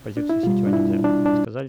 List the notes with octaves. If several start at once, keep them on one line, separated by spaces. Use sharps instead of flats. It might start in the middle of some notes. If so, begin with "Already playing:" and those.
D4
E4
B2 G3 F4
D4
E4
D4
D4